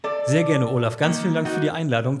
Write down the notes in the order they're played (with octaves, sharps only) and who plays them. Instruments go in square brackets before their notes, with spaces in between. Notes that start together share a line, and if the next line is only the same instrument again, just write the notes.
[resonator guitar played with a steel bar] A4 D5
D#3 A#3
D#4 F#4